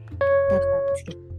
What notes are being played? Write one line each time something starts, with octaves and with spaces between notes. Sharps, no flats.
C#5